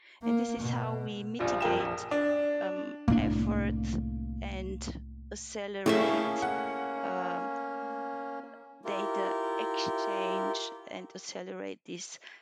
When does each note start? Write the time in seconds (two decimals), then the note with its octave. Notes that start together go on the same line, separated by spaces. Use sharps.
0.23 A#3
0.60 B2
1.39 A#1 F3 G3
1.60 F2 A#4 G5 E7
1.80 A#1
2.11 D4
3.08 C2 A2 A#3 D4
5.86 A2 A3 A#3 C#4 G#4 E5
6.42 F#5
8.85 E4 F4 G4 A#4